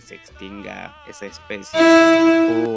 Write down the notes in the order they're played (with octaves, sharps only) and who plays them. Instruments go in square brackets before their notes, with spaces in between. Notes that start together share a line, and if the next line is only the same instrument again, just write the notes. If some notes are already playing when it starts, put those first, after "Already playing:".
[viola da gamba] E4